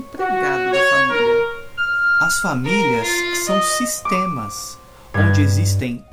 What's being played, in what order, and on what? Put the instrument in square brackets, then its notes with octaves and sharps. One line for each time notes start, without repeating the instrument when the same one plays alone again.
[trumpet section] F#4
C#5
A#4
[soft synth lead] F6
[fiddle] A#4
F4
D#5
[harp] D6
G2 G#6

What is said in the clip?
empregado da família. As famílias são sistemas onde existem